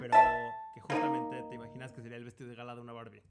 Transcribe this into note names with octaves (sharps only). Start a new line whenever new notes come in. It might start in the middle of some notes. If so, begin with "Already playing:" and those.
E5 A5
A#3 D#4